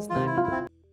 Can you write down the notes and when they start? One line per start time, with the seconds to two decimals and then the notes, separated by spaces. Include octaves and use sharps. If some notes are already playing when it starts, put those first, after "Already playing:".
Already playing: G#3
0.10 F4
0.16 C3
0.26 E4
0.38 F4
0.43 E4
0.52 C4